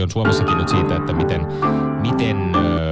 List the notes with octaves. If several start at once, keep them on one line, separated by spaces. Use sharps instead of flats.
F1 D#2 D3 A3 F6
D#6
A1 G2 D3 D#6
D#2 D3 G3 D4
D2 D3 A3 C4 D6
F2 C3 G3
A2 G3 D4 D6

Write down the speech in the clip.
Suomessakin nyt siitä, että miten, miten